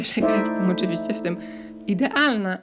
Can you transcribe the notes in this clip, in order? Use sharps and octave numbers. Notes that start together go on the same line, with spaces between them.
A3 D#4 E4 C5 D5 E5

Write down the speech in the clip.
że ja jestem oczywiście w tym idealna,